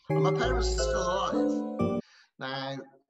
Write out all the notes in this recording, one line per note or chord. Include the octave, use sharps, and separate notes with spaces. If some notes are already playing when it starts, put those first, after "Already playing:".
D#3 G4 C#5 G#5 C7
A1 F#4
G#4 C5 E5 E6 F#6
A3 D4 B4 C5 F#5
G2 F3 A#3 G4 D5 D6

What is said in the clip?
And my parents are still alive. Now,